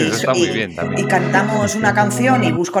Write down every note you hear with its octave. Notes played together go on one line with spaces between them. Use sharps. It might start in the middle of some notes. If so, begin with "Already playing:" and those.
Already playing: C#3 F#3 B3
C#3 G#3 B3 E5
B2 G#3 B3
F#5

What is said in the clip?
Eso está muy bien también. Y cantamos una canción y busco